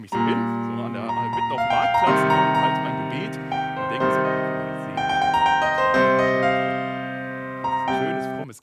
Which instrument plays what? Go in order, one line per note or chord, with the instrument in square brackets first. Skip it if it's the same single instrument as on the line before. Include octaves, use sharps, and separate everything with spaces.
[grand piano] A#2 G3 A#5
A#5
A#5
F5
G5
F5
A#5
C3 D#3 G3 C6
A#5
A#5
G5
C5
C3 D#3 G3 C5
D#5
G5
G5
G5
A#5
G5
D#5
C5
C3 G3 C5
D#5
F5
A#5
C3 G3 G5